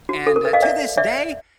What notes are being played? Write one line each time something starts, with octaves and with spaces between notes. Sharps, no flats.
F#4
A4
A#4
B4
D#5 F5
D5 E5
D5 E5